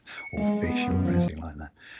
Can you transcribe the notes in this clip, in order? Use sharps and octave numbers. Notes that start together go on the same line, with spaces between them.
C#7
G#3
B3
F#2
F3